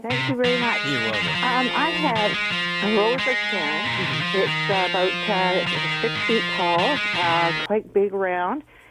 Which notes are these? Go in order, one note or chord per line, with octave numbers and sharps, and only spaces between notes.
C3
F3
G#3
G#3
F3
D#3
F3
F3
G#3
F3
G#3
A#2
C3
D#3
F3
D#3
F3
F3
D#3
G#3
F3
F3
G#3
F3
C3
D#3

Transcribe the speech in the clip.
Thank you very much. You're welcome. Um, I have a rose of Sharon. Mm-hmm. It's uh, about uh, six feet tall, uh, quite big around.